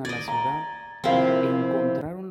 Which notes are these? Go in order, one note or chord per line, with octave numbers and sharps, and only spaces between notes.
D5 D#5 G#6 A6
A#5
C3 F3 C4 E4 G4 A#4 F5